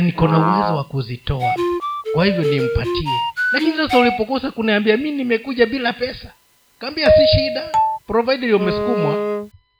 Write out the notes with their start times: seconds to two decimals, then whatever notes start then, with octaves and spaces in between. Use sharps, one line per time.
0.18 G#2
1.41 F#5
1.57 F4
1.81 D6
2.05 A4
2.20 D5
2.42 A4
2.58 A#4
2.84 F4
3.05 A#5
3.37 F#6
3.59 D#4
3.90 F#5
7.06 D#5
7.74 A5
8.57 G#3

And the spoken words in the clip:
niko na uwezo wa kuzitoa. Kwa hivyo nimpatie. Lakini sasa ulipokosa kuniambia mi nimekuja bila pesa. Kaambia si shida provided umesukumwa